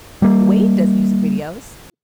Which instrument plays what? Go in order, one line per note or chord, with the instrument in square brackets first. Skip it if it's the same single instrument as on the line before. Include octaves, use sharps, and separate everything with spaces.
[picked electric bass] G3 A#3